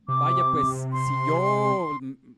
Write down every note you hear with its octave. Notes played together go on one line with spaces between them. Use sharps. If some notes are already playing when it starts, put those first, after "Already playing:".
C3 D6
C6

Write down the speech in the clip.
Vaya, pues si yo